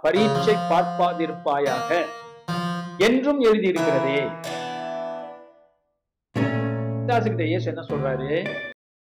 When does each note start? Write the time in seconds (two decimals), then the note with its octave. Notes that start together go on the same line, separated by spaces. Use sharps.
0.16 C#3
0.35 F3
1.66 A#3
2.48 F3
3.76 E3 E4 A#4 E5
4.44 B3 D4 E4
6.36 A#2 A3 C#4 A#5
7.90 D2
8.46 D5